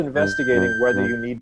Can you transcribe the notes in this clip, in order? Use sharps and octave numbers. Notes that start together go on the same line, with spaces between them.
G2 G6 G#6
F#2
G2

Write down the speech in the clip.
investigating whether you need